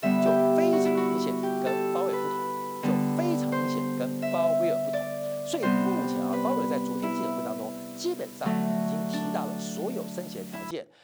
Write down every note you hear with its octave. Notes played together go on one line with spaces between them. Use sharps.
D3 G3 B3 E5
G4
F#4
E4
F#4
G4
A4
B4
D3 G3 B3
C5
E5
D5
C3 G3 B3 C5
B4
E4
D3 F#3 A3
D4
E4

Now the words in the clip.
就非常明显，跟鲍威尔不同，就非常明显，跟鲍威尔不同。所以目前啊，鲍威尔在昨天记者会当中，基本上已经提到了所有升息的条件，